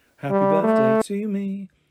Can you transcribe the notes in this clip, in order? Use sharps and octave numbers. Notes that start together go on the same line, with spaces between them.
G3
A3